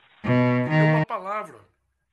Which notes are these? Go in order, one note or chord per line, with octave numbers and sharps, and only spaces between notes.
B2
D#3